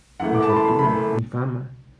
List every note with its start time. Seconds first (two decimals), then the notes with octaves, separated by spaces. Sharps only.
0.20 F#2 E3 A3 F#5
0.35 D6
0.42 A5
0.49 B5
0.56 C6
0.64 B5
0.78 F#2 E3 A3 B5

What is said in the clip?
mi fortuna, mi fama,